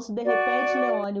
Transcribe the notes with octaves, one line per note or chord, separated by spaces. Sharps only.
F#4 D5